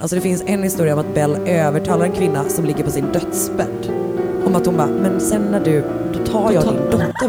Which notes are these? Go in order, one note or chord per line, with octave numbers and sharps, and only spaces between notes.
G#1 F#4
G3
G#2
G3
G3
G3
G#1 G#4
G4
G#4
G3 G4
G#2 F#4
F#4
G#1 F4
G#1 E4
G3 F#4
A#2 F#4
F3 G4
C2 F#4
F#4
A#3 F4
A#2 E4
E4
C2 D#4
F3 D#4
A#2 D4
E4
A#2 D#4
A#3 F#4
C2 C5
F3 D5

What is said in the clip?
Alltså det finns en historia om att Bell övertalar en kvinna som ligger på sin dödsbädd. Om att hon bara, men sen när du, då tar jag din dotter